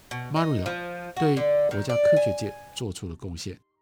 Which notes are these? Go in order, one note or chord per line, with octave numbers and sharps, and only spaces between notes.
B2
D#4
F3
F#4
D3
D#3
D5
G#5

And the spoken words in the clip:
Marino 对国家科学界做出了贡献，